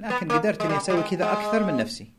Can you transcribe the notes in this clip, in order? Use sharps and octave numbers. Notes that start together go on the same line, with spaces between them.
B3
A#3
G#3
G3
G3
G#3
G#3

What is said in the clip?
لكن قدرت إني أسوي كذا أكثر من نفسي.